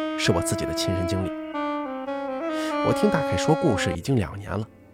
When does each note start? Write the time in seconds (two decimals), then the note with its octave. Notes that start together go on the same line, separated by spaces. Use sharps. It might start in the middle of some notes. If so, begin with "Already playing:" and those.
Already playing: D#4
0.25 E4
1.21 D#4
1.54 D4
1.86 C4
2.07 C#4
2.28 C4
2.40 E4
2.49 D#4
2.71 D4
2.91 C#4
3.76 C4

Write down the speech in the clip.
是我自己的亲身经历。”我听大凯说故事已经两年了，